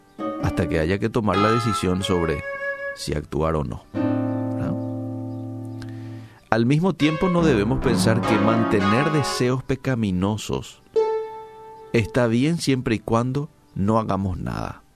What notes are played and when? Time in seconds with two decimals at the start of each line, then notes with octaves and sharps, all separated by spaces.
0.19 D#4 F#4 C#5 D#5
0.40 D4 D#4 G5
1.34 F4 G#4 E6
2.01 C#5
3.94 A2 C4 D4 D#4
7.00 C5 C#5
7.38 C2
7.82 A1 F#2
8.23 E3 F3 C#4 D#4
8.79 G#3 F#4 G#4 C#5
10.96 A4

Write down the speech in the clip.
hasta que haya que tomar la decisión sobre si actuar o no. Al mismo tiempo no debemos pensar que mantener deseos pecaminosos está bien siempre y cuando no hagamos nada.